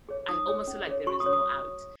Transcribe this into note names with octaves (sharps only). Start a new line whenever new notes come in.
G#4 C#5
D#4 D#6
G#4 C#5
C#4
G#4 C#5
F#4 C#6
D#6
C#5
D#6